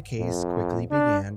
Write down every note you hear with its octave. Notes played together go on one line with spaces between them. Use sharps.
F2
D4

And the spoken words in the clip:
case quickly began